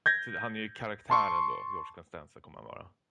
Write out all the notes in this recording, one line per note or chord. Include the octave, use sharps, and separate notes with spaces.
G6 G#6 A#6
A5 C6 C#6